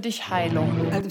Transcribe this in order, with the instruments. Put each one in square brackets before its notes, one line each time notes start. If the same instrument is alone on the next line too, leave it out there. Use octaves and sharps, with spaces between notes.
[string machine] G2 A#2 E3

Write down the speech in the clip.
dich Heilung? Also